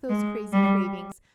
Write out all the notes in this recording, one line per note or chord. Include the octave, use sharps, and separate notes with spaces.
G#3
G3